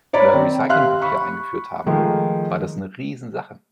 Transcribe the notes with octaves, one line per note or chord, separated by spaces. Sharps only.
C#5 D5 A#5 B5
D#3 C4
G4 E5 F5 C6 F6 F#6
B5 C#6
D#3 F3 G#3 A3